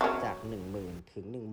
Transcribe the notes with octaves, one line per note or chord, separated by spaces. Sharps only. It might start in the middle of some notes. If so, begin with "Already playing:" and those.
F#3 C#4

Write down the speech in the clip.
จาก 10,000 ถึง